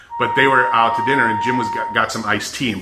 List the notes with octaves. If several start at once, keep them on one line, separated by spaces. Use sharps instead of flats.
A#5